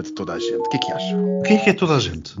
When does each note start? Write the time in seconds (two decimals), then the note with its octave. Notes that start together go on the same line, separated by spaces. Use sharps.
0.01 D#4
0.16 C#6
0.28 F4
0.41 A#4
0.60 A5
0.72 F#5
0.86 E5
0.98 F#3
1.10 G#4
1.26 C#5
1.46 G5
1.59 E5